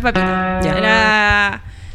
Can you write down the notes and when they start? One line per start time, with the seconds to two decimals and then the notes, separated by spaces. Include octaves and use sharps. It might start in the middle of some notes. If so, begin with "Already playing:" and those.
0.15 F#3